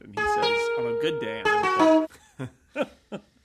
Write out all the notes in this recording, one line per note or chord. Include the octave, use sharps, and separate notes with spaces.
G#4
A#4
G#4
F#4
D#4